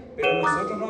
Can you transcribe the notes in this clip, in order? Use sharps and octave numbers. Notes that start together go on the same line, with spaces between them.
G#4 C#5 F#5 D#7 E7 G7
A#5 D6 D#6 F#6 A6
D#6